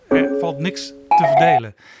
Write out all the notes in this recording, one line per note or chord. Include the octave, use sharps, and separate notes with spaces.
C#4 G#4 C#5
G#5
E5
F#5